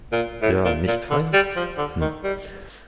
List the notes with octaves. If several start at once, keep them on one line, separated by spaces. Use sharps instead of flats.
A#2
A2
A#2
A#2
D3
G3
F3
D3
D#3
G3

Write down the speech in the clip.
ja nicht feierst. Hm.